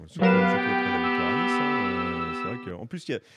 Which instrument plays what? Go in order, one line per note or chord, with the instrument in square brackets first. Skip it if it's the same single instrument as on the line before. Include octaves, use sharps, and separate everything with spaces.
[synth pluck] F#3 A#4 E7 [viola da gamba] B3 G4 [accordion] B4 F5
[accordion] G5
E6